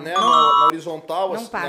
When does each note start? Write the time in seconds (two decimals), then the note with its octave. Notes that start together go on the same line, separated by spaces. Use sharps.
0.16 D6
0.22 C#6
0.28 B5
0.33 E6